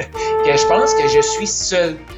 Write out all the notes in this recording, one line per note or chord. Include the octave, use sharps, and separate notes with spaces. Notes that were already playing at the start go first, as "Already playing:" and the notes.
A4